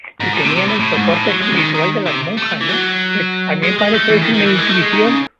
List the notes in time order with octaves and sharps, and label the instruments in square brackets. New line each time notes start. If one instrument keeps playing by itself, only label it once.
[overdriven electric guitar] G#2
A2
C3
C3
A2
A2
G#2
A2
F#3
G#3
C#3
D#3
D#3
C3
A3
E3
F#3
G#3
G#3
A3
E3
D#3
D#3
E3
G#3
A3
G#3
D#3
C#3